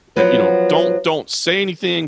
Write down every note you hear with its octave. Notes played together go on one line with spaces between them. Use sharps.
F3 F#3 B3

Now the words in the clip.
uh, you know, don't, don't say anything.